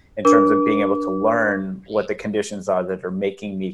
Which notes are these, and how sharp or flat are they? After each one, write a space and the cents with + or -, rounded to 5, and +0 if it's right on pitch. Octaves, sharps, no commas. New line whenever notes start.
D4 +0 A#4 +45 D6 -40